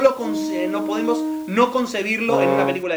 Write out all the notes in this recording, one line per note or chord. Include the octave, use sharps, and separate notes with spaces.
D#4
C#3 A#4 C5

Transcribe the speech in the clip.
lo no podemos no concebirlo en una película